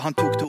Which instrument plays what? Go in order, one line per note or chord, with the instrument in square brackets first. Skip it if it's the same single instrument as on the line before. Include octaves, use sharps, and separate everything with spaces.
[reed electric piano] A2 E3 G4 B4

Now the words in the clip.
han tok til